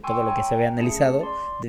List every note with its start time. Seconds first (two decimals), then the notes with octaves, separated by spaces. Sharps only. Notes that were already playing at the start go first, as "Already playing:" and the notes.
0.03 G5 G#5 C6 C#6 E6
0.27 C#5 G5 G#5 A#5
0.78 A3 C#4 G#4 A5 C#7
1.21 D5 C6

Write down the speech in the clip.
todo lo que se había analizado de